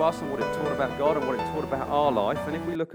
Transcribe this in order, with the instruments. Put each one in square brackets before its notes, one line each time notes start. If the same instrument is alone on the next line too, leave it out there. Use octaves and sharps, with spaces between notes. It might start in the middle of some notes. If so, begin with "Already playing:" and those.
Already playing: [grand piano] A2 D5
B3
G#3
D3 B4
E2
D5
E2
B3 B4
G#3 A4
G#3 B4
E2 A5
F#3
E2
A3
B2
B2
F#2 D5
E3